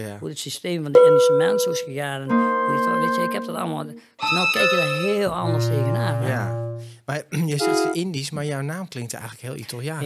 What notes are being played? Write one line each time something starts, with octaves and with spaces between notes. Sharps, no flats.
B4
A#3 D#4 C5
A5 D#6 E6
C5 A6
A#2
E4 F#4 G#4 F5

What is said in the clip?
hoe het systeem van de Indische mensen is gegaan. En hoe die, weet je, ik heb dat allemaal. Dus nou kijk je daar heel anders tegenaan. Hè? Ja. Maar je zegt het Indisch, maar jouw naam klinkt eigenlijk heel Italiaans.